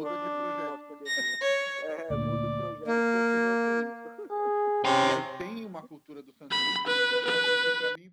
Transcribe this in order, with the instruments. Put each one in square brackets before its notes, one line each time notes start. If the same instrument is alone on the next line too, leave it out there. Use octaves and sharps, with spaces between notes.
[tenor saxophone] D4
[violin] A#6
C#5
[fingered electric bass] D2 A#2 [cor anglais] D5
[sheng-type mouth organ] A#3
[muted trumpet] G#4
[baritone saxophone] C3 [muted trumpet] C#4 [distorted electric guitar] C#5 G5
[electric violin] B5
B4
B4